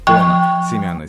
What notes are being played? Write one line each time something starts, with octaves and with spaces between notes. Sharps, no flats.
F3 G5 C#6